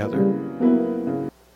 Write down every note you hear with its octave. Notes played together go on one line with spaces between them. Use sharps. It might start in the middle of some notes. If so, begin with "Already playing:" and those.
Already playing: F#3 A#3 E4 B4
C#3 G3
F#3 A#3 B3 E4 B4
C#3